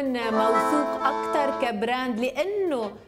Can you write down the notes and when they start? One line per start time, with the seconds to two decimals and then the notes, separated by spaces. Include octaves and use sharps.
0.21 C5
0.32 A3 C4 E4 D5
0.54 E5
0.76 C5
0.99 A3 E4 A4